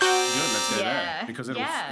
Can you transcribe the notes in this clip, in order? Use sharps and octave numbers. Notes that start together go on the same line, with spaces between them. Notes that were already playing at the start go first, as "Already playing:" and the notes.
C4 F#4 D5 A#5 G6